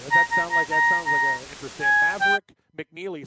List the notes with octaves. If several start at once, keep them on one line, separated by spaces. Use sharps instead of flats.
A#5
A#5
A#5
A#5
A#5
G#5
G5